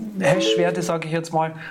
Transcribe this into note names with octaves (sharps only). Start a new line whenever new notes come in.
C#5
E4
A4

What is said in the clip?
Hash-Werte, sage ich jetzt mal,